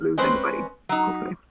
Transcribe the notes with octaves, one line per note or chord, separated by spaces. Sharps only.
G#3 C4 C#4 B4 C5
F#3 D#4